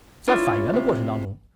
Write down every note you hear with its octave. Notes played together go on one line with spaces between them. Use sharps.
C#4 D4 E4 F4
C3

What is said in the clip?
在反袁的过程当中，